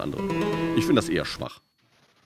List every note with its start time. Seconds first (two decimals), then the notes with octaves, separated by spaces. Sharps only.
0.18 G3
0.30 E3
0.41 G#3
0.53 E3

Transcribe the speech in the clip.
andere. Ich finde das eher schwach.